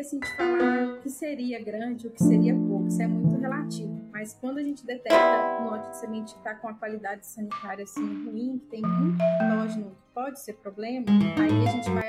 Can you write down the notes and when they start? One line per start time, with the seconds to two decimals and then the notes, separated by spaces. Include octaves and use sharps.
0.22 B6
0.39 F4
0.60 B3
2.20 F3 A3 D4
3.24 E3 A3
5.10 G3 B3 C4 E4
7.51 D6
7.97 D4
8.84 F3
9.20 E5
9.40 A3
11.07 G#3
11.20 E3
11.37 D#4
11.49 A2
11.66 F5
11.86 F#2